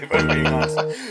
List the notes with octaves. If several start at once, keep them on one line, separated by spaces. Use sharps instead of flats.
D#2 D#3 A#4 A5